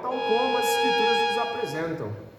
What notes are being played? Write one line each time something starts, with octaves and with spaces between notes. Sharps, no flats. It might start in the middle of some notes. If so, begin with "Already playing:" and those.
A#4 G#5